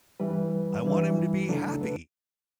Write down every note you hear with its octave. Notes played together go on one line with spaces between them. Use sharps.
G2 E3 G3 B4
G2 E3 G3
C#3 F#3 A3 D4 A4
B4